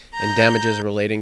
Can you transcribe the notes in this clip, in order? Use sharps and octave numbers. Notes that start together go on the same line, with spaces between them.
A#5 G6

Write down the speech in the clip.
and damages relating